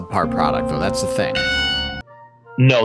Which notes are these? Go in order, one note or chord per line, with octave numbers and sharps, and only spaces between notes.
D#1 C2 A#3 C4
D1 G1 C#2 F#5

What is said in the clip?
subpar product, though. That's the thing. No,